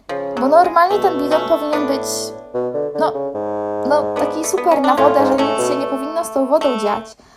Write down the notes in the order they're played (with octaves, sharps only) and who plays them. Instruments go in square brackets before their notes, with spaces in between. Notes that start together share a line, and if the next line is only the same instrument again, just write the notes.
[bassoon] C#3 [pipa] F3
[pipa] F#3
G#3
[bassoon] B2 [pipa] A3
[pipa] A3 C#4
[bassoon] A2 [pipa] B3 D4
[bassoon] B2
D3
D3
C#3
G#2
[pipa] B3 D4
A3
B3
C#4
D4
[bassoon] A2 [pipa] C#4 F4
[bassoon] G#2
[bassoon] A2 [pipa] A3 C#4
[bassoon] B2
[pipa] A3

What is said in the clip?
bo normalnie ten bidon powinien być, no, no, taki super na wodę, że nic się nie powinno z tą wodą dziać.